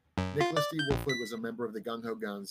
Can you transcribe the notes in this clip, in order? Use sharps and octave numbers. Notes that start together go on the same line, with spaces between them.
F#2
F4
D5
G6
A#1
B6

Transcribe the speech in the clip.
Nicholas D. Wolfwood was a member of the Gung Ho Guns.